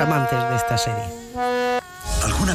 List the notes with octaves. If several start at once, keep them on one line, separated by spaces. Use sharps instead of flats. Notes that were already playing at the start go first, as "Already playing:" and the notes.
Already playing: A#3
B3